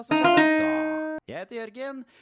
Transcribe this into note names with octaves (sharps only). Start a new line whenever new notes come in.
D#4
F4
D#4